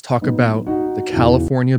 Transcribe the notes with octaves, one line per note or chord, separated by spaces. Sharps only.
A#2 F#3 B3 D#4
D#4 F#4
E2 C#3 E3